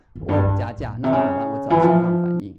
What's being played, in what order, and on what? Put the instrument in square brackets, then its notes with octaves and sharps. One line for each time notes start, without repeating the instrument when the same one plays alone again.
[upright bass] F2
G2
G#2
A#2
C3
C#3
E3
F3